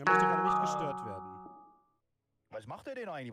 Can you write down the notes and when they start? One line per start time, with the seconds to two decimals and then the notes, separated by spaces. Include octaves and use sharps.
0.07 F#3 A#4 G#5 G#6
0.44 G#5 D6 D#6